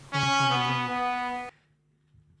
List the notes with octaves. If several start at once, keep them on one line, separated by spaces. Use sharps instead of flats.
C#4
B3
B3